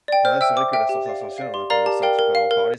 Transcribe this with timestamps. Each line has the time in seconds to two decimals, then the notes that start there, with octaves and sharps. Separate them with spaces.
0.08 D5 G5
0.25 C5 F6
0.41 E5 G5 E6
0.57 C5 D6
0.73 E5 G5
0.89 G4
1.06 D5 F5
1.22 G4
1.38 D5 F5
1.54 G4 C6
1.70 A#4 D5 F5 A#5
1.86 G4 A5
2.02 A#4 D5 F5 G5
2.19 A#4
2.35 F5
2.51 A#4